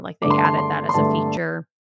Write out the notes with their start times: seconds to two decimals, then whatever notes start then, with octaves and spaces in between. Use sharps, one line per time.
0.22 G2 D3 A3 D6
0.30 C6
0.37 A5
0.45 C6
0.58 C6
0.89 C6
0.94 G2 D3 A3 A5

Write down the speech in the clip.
Like they added that as a feature